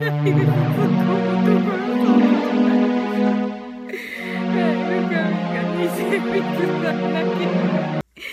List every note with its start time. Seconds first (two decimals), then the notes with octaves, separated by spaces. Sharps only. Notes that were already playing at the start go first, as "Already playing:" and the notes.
Already playing: D3
0.23 B2 D#3
0.65 F#3 A#3
1.52 G#3 B3
1.95 A#3 D4
2.39 G#3 B3
4.12 F#3 A#3
4.99 F3 G#3
5.85 F#3 A#3
6.28 D#3 F#3
6.71 F#3 A#3
7.15 F3 G#3
7.59 D#3 F#3